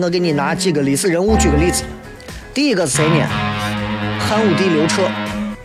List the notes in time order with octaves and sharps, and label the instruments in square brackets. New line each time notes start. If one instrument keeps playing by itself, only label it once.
[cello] F#3 [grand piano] G#3
[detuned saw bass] D2 [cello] A2 C4 [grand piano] F#4 G5
[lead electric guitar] D2
G#2
G#2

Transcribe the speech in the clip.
我给你拿几个历史人物举个例子。第一个是谁呢？汉武帝刘彻，